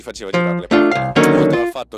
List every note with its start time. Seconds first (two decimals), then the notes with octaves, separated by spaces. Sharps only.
0.34 F3
0.71 A3 D4 F4
0.91 C2 F5
1.16 D3 D#3 F#3 A#3 C#4 D#4
1.53 F4